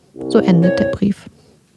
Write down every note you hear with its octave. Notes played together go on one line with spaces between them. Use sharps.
C2
C#5